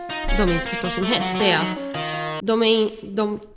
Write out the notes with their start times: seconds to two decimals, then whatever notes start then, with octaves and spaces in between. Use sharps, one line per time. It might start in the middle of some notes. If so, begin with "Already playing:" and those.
Already playing: F4
0.10 D#4
0.29 C#4
0.47 C4
0.66 A#3
0.84 A#3
1.03 A3
1.11 F4
1.21 F#3 F#4
1.35 F#3
1.40 A3 F#4
1.58 F#3 D#4
1.76 C#4
1.95 D#3 F4
2.13 F4